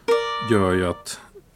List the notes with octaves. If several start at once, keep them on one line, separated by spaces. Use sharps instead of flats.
A#4 D5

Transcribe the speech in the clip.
gör ju att